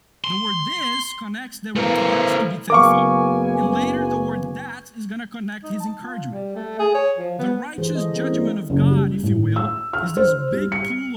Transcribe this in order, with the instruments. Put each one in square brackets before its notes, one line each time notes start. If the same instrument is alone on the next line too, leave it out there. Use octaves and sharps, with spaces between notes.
[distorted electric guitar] C6
[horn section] E3 F3 [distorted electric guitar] A3 A#4
[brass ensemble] F#1 B3 G#5 [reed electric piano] A#4 F5 [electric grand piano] C#6 D6
[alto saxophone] D#4
A5
F4
G3
A3
G#4
C#5
F3
B3
[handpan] E3 G#3 G4 G#4 C5
G#3 A4 D#5
C4 C#4 E4 A#4
G3 A#3 D4 E4
[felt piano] F#1
G3
A2
E6
F6
C5
G3
C#7